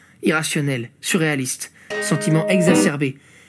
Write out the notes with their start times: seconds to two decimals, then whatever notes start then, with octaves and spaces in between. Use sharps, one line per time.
1.90 G#3 D#4
2.67 G3 B3 D#4